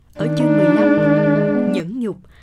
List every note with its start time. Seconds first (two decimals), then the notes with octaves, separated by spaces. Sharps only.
0.20 D#3 D4
0.40 D#4
0.59 D#4
0.78 G#3
0.97 D#3
1.16 G#3
1.36 G#3
1.55 B3